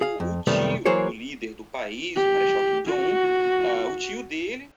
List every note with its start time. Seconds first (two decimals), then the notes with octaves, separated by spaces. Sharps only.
0.01 G#4 F5
0.20 F2
0.47 C2 F#2 D#3 G3 A3 B3
0.85 E3 F#3 A#3 G#4 C5 C#5
2.16 G4
2.88 F#4